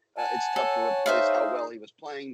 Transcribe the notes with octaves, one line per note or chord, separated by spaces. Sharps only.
F#5 G#5 A5
A4 C#5
D#4 G#4 C5 E5 F5